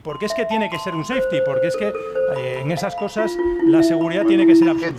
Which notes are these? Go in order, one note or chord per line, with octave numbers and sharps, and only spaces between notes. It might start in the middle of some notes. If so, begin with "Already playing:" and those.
C6
E5
A5
C6
C6
C5
C5
C5
A4
A4
C5
B5
B5
F5
B5
F4
F4
E4
E5
B5
E4
E4
B5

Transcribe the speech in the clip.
Porque es que tiene que ser un safety, porque es que eh, en esas cosas la seguridad tiene que ser absoluta.